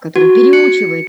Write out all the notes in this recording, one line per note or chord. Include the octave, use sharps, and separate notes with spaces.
F#4
C#7